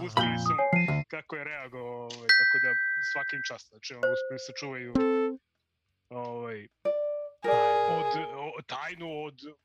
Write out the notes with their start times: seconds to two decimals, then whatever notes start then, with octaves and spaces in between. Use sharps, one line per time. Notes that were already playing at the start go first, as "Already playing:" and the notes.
0.17 F2 A#2 F5 B5 G6 G7
0.46 D#6
0.58 C#5 G#5 C7
0.73 F3 C7 D#7
0.88 D2
2.29 G6 B6
4.03 C5
4.95 C4 A4
6.85 D5
7.44 G#4 A#4 D5